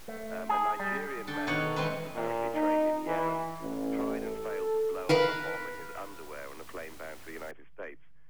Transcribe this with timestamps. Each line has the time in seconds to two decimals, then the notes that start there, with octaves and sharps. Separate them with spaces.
0.08 A3
0.49 G#4
0.80 G3
1.27 D3 A4 G5
1.47 B2 D#3 D#4 C#5 F#5
1.76 E3 G#3 C4 D#4 B4
2.15 A#2
2.55 D#4
3.07 E3
3.60 A1
4.23 A4
5.09 A#4 B4 F5 B5